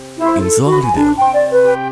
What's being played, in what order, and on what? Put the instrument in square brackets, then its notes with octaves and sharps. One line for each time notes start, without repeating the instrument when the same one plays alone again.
[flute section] E4
A4
F#4
G#5
D4
G5
D5
B4